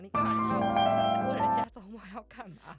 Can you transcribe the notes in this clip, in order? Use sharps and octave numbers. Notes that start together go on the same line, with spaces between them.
A2 D6
C6
G3 C4
G5
F5
G5
A2 E5
E5
F5
G3 C4 G5
A5